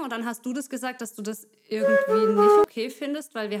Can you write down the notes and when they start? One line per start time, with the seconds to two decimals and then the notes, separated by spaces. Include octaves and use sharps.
1.81 C#5
2.09 A4
2.35 G#4